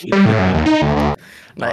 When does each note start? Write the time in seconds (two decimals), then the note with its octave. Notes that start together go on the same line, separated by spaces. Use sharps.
0.12 G3
0.25 A2
0.39 F#2
0.54 D#2
0.66 D#4
0.82 D2
0.96 D2